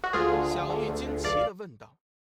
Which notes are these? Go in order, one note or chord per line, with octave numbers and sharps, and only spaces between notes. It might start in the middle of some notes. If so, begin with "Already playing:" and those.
F#4
D2 F4 G#4
D3
D2
D3
D2
D3
B1 D5 F5